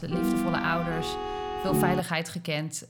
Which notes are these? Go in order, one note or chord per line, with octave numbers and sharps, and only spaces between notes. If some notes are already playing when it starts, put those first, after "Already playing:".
G3 B3 E4 F4 G4
F#4 G#4
D3 F#3 A3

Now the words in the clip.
Liefdevolle ouders, veel veiligheid gekend.